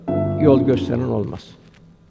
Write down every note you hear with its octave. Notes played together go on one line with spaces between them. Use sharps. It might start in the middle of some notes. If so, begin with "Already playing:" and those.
G1 E5
A#1 F#2